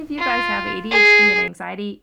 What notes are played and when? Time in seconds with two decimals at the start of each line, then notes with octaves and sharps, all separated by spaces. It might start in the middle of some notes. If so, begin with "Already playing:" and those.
0.18 F4
0.91 G#4